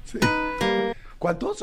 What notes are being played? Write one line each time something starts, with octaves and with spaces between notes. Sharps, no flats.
D#4 B4
G3 A#3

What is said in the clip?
Sí. ¿Cuántos?